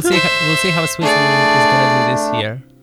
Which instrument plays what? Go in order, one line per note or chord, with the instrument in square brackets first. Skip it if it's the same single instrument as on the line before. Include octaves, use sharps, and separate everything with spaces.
[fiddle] C5 E5
[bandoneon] A3 D4 [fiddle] G#4 D5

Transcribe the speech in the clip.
see. How, we'll see how Switzerland is gonna do this year.